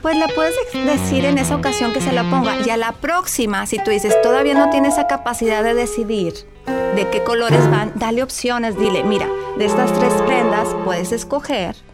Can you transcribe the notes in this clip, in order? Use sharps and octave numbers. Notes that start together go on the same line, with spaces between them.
G#5
B4
C4
F#2
F3
E2
G#4
F3
F3
C4
G4
A4 B4 C#5 E5
D4 E4 E5 G#5 B5
F5
G#4
F3 C4 A#4 C5
G#2 D3 E3 G#3 A3 F4 F#4
G4 B4
F3 G#3 A4 C#5 A5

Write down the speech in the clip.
Pues le puedes decir en esa ocasión que se la ponga. Y a la próxima, si tú dices, todavía no tiene esa capacidad de decidir de qué colores van, dale opciones. Dile, mira, de estas tres prendas puedes escoger